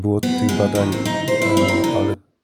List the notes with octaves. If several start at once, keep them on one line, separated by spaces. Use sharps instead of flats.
B3
G#3
D#3
C4
D#4
C5
E4
C4
A#4
D3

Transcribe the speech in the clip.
było tych badań, a, ale